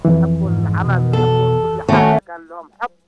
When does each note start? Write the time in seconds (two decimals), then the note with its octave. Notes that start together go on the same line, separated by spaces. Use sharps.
0.05 F2 E3
0.45 G#2
0.84 B2
1.13 A4
1.88 D#3 A3 C#4 F#4